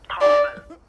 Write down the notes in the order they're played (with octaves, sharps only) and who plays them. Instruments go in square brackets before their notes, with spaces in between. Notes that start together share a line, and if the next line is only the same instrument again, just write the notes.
[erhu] D5